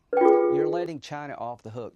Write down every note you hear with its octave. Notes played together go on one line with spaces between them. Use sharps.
F4 G#4 B4 G5